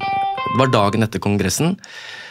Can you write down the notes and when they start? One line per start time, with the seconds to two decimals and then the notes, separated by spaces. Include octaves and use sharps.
0.01 G4
0.38 C5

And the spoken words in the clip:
det var dagen etter kongressen.